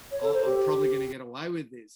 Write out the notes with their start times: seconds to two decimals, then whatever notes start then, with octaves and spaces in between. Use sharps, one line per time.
0.11 C#5
0.23 A4
0.34 C5
0.45 G4